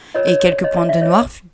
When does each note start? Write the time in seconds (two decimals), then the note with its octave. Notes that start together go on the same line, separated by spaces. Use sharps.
0.15 F4 A#4 C#5 D#5
0.27 C#5
0.40 C#5
0.52 D5
0.64 C#5 D#5
0.76 D5 E5
0.89 D5 E5
1.01 C#5 D#5